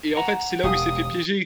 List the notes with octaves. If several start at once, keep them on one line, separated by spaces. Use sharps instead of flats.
F#5 A#5
E1 G4 F5 G#5 D#6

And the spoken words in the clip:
Et en fait, c'est là où il s'est fait piéger.